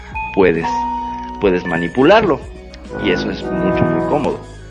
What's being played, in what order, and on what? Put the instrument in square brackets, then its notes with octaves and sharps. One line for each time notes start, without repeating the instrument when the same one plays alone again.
[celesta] A5 D#7
[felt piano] B3 A#5
[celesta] A6
[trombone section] G#1 C#2 B4
B2 E3 F#3 B3 D#4 F#4